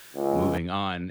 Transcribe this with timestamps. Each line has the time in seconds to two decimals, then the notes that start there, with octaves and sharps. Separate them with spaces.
0.15 C#2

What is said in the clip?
moving on.